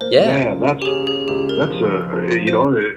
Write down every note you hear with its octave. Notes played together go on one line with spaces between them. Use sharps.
A#3 C5
C#2
G4
C#4 G#4
G#4
C#2 G4
A#4
F3
F3
C5